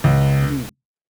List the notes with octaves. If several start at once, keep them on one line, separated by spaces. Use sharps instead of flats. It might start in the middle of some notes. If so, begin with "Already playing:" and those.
C#2